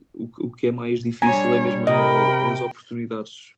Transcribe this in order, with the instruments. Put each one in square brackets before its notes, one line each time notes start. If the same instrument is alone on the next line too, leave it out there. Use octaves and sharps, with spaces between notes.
[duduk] G3 [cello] D4 C#5 [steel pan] G#5 A#5
[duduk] C3 [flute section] A#4 B5 [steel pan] D#5 [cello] G5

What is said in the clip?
O, o que é mais difícil é mesmo a, é as oportunidades.